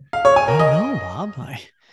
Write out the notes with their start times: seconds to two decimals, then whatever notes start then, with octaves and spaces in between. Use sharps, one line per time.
0.13 F5
0.25 C#5
0.36 G#5
0.48 A#4
0.59 D#5